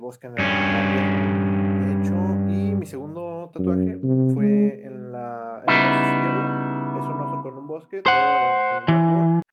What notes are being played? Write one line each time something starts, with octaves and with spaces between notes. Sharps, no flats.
G2 C#4
F#2
C3
G#3
C#3 G3 B3 D#4 E4
C5 F#5
E3